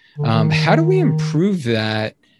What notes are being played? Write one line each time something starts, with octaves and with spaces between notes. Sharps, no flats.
D3
D#3